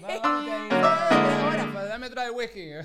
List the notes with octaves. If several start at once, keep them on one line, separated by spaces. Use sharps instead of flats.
D4 C6 E6
D3 F#3 A#3 C#4
E5 D6 E6
D3 G#3 A#3 E4 D#5